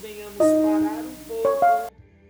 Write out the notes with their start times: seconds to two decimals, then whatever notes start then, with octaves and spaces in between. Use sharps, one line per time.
0.39 D#4 F4 D#5
1.45 C#5
1.62 F5